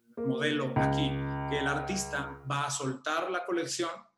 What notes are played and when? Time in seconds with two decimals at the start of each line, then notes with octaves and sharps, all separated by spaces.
0.17 A#3
0.76 C#2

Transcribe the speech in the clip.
modelo aquí? Que el artista va a soltar la colección